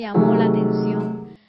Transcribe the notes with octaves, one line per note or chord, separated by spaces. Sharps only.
C3 D#3 F#3 G#3 A3